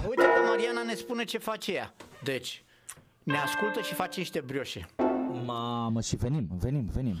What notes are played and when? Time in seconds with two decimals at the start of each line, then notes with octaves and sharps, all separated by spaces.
0.17 F4 A#4 C5 E5 G#5
3.30 D4 C5
4.99 A3 C4 D#4 F4 F#4 A4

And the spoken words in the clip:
Uite că Mariana ne spune ce face ea. Deci, ne ascultă și face niște brioșe. Mamă, și venim, venim, venim.